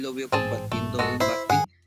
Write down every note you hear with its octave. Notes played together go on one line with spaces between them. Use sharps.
A1 G#2 C4 G#4 A5
A#1 G2 A#2 A3
G#3 F#4 A4
E4 C5 E5
G#2 D#3 G#4 F#5